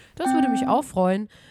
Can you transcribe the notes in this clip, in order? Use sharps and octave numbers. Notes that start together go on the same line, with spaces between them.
C4 G5